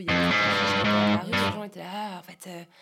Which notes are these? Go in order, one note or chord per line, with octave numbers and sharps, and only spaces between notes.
F2
G#2
G2
G#2
G2